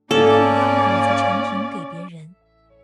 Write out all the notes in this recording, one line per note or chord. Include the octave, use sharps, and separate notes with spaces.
G#2 A#3 C#4 A4 D5